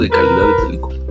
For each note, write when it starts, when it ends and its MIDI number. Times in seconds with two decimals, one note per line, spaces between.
0.11 0.64 70
0.11 0.64 71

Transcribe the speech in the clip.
de calidad de película.